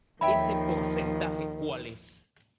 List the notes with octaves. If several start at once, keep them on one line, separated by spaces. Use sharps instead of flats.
D#2 D#3 F3 C#5 E5 G5 B5